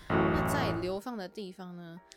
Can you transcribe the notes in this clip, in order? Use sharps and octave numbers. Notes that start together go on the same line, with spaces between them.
A1 F#2 A2 F#4